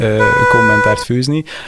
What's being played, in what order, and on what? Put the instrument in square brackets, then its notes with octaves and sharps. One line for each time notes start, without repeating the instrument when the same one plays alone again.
[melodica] B4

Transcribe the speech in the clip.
kommentárt fűzni.